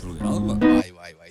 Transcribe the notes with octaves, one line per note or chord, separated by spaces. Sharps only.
G#2
B3 D#4